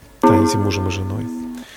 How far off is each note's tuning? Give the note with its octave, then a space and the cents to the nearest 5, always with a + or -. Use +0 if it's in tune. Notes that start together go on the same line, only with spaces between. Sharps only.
B3 +0 E4 -25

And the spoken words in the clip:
станете мужем и женой.